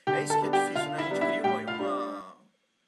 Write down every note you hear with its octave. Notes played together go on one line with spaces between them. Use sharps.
D3 G4 G5
A4 A5
G3 B3 D4
G4 G5
D3 F4 F5
E4 E5
G3 B3 D4
E4 E5
A2 G4 G5
F4 F5
G3 D4